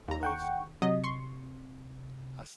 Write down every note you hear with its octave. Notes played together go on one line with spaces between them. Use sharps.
D#2 A#5
F#5 G5 C#6
C3 F#3 D#5
C6 C#6